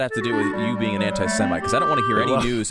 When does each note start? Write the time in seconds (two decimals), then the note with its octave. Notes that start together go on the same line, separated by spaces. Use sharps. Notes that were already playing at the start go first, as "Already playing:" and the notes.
0.11 A4
0.21 F#4
0.32 D4
0.42 F#4
0.53 G3
0.75 G3
0.97 F#3
1.11 G3
1.25 A3
1.39 C4
1.62 G4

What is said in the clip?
have to do with you being an anti-Semite? Because I don't want to hear any Well, news